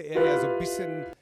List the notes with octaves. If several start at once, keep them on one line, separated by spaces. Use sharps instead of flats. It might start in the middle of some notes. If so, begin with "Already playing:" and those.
E4 F4 G4 B4 F5